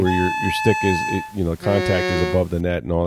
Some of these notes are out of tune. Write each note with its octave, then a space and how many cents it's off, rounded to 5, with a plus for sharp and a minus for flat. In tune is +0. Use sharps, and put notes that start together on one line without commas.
A5 -25
F#3 -20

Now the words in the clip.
where your your stick is, it, you know, contact is above the net and all